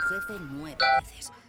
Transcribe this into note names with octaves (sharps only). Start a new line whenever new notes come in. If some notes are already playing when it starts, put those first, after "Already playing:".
Already playing: F6 G6
C5 E5 G5 E6 F#6